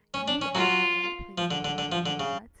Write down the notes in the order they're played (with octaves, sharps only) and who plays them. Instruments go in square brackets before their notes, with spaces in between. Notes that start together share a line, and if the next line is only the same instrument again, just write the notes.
[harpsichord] C#4
D4
C#4
[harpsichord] F#3 [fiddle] F4
[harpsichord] F3
D3
D3
D3
F3
D3
C#3